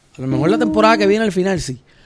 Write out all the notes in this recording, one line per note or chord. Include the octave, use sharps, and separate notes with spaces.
D#4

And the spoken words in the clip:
a lo mejor la temporada que viene al final sí,